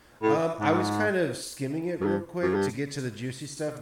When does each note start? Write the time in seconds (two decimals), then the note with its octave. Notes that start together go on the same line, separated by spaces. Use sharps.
0.23 A2
0.60 G#2
2.01 F#2
2.05 G2
2.43 F#2
2.55 G2